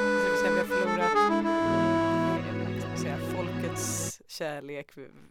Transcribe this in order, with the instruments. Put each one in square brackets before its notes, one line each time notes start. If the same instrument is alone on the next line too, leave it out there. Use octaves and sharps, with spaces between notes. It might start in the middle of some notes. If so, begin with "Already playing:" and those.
Already playing: [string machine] G#3 D4 A4 [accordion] B4
[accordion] B4
A4
A4
G#4
E4
E4
[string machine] G#2 E3 B3 F#4 C#5